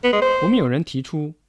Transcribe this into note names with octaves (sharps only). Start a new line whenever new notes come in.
B3
G#3
C5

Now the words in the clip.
我们有人提出。